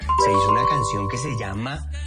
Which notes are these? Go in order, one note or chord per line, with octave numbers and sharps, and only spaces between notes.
C6
G4 B4 D5 B5
C#6
C6
C#6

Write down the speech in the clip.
se hizo una canción que se llama